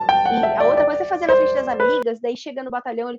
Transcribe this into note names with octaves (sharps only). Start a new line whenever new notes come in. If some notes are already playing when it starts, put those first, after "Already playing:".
Already playing: A5
G5
F#5
E5
D5
D5
C5
B4